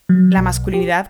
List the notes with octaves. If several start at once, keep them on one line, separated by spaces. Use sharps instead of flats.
F#3
B1
G4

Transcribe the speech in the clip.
la masculinidad